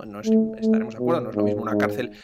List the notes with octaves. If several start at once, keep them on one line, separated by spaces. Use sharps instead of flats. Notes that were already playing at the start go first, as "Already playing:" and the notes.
A3
A3
B2
G#2
G#2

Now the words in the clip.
no es, estaremos de acuerdo, no es lo mismo una cárcel